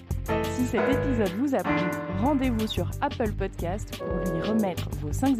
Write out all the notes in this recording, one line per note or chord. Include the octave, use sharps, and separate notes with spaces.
E3 A3 A4 D#5
G#1 G#3 A#4 B4 E5 F#5
E2 G#2 D3 D4
E2 B2 C#5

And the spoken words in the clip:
Si cet épisode vous a plu, rendez-vous sur Apple Podcast pour lui remettre vos 5